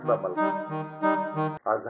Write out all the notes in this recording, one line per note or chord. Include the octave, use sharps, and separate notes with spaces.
D#3
G3 D#4
D#3
G3 D#4
D#3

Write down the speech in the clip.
במלכות. אז